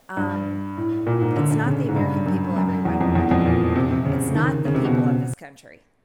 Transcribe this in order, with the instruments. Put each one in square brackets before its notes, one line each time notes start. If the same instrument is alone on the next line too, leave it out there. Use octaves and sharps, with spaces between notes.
[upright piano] G2
A2
A#2
G#2
D3
D3
C#3
G#2
G2
F#2
F#2
E2
F2
E2
F2
A#2
C3
C3
C#3
D#3
C#3
C3
B2